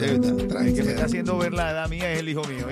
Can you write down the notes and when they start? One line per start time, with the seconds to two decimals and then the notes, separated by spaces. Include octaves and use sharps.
0.10 B3
0.33 G3
0.55 B3
0.78 G#3
1.00 A#3
1.22 G3